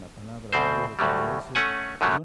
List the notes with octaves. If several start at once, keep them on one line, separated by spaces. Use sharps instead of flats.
D2 B2 C4 C5
D2 A2 F#3 G3
A3 C#4 F#5 G#5
F#2 D3 F3 F#3 A3